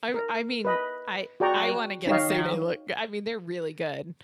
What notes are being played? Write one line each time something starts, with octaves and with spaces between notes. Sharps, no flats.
A#4
B4 D#5 B5
F#4 G#4 D5 G5 A#5 C#6
D#4 G4 C#5 D#5 F5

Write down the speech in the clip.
I I mean, I I wanna get them say now. They look. I mean, they're really good.